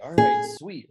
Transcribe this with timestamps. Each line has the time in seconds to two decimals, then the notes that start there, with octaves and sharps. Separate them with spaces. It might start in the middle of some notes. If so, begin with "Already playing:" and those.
0.18 G#4